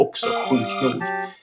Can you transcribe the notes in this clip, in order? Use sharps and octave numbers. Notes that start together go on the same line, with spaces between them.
A#3 F5 D6 D#6
G3
F#3 G4 A5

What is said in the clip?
också, sjukt nog,